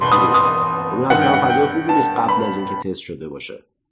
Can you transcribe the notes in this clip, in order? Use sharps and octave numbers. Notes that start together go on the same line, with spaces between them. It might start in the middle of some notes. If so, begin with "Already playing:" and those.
Already playing: E2 B2 B5 C6
D#6
D#6
G2 D#3 F#5
G5
F#5
G5
A5
B5